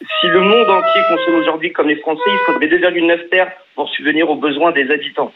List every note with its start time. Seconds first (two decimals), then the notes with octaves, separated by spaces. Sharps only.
0.13 D#5
0.82 E5
1.16 C5
2.20 B4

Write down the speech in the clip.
Si le monde entier consomme aujourd'hui comme les Français, il faudrait 2,9 terres pour subvenir aux besoins des habitants.